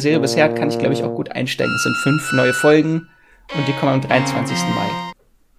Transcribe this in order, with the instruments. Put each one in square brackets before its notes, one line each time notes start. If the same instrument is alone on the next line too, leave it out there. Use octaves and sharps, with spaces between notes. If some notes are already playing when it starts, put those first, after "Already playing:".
[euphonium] A#2
[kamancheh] E6 F6
E6 F#6
[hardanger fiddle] C#4 D#4
[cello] C#3 C4 [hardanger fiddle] A#3
[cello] F3 [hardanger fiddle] A#5 C6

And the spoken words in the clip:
Serie bisher hat, kann ich, glaube ich, auch gut einsteigen. Es sind fünf neue Folgen und die kommen am 23. Mai.